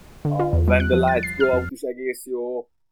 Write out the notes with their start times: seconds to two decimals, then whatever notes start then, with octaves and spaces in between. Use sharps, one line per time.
0.25 D3
0.39 F4
0.53 E2
0.68 G3
0.80 F#6
0.93 F3
1.08 A6
1.23 C7
1.40 F6
1.53 F2